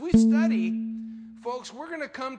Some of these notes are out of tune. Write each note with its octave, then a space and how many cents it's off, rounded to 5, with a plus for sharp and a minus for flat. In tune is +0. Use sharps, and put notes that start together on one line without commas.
A3 +30